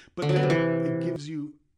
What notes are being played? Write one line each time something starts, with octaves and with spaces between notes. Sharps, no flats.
D3
F#3
B3
C3
E3